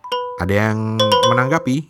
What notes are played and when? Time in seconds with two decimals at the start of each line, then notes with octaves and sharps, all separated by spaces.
0.12 B4 B5
1.00 C5 C6
1.12 B4 B5
1.23 C5 C6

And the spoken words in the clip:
Ada yang menanggapi